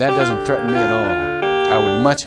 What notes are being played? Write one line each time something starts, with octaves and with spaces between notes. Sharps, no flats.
D2 G4
F4
D3 G4
A#3
G4
D2 F4
D2 D4
F4
D3
A#3 G4
D2
D4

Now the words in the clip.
that doesn't threaten me at all. I would much